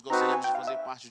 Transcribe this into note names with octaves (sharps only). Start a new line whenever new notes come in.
C4 D#4 F#4 B4 A#5
A5
G#5
G5
F5
E5